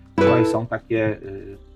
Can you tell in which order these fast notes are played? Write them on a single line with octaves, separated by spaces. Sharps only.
E4 B4 A4 A5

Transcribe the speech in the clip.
słuchaj, są takie, y,